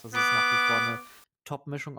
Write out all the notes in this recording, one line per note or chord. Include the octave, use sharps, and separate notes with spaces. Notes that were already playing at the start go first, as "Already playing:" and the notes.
B3 D6